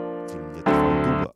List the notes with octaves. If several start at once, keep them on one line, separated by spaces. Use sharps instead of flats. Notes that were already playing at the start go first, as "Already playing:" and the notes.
Already playing: F3 A#3 D4
D2 D3 F#3 A3 C4